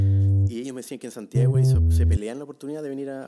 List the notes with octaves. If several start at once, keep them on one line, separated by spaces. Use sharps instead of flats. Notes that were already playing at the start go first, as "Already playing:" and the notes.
Already playing: G2
C3
C3
E2